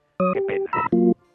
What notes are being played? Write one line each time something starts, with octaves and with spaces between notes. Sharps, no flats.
F#3 C#5 D#6
G4
A#5 B5 E6
F#3 A#3 F4